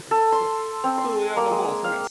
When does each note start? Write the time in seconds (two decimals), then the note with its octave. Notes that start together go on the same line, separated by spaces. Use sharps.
0.11 A4
0.32 C6
0.84 C4
0.98 C6
1.37 A#3
1.51 G#3
1.84 F5